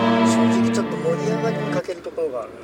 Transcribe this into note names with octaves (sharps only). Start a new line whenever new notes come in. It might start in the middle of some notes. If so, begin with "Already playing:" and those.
Already playing: A#2 G3 A#3 E4
D3 F3 A3 D4